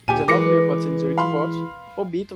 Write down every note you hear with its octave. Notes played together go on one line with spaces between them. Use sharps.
D2 A#2 G4 G#5 D#7
E3 G#3 A#4 D6 A#6 C#7
B4
F5 B5 C6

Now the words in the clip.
19.418 votos, Obito